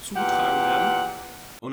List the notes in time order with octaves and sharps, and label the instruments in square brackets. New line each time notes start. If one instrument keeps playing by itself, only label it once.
[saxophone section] E2 A#2 G4 F#5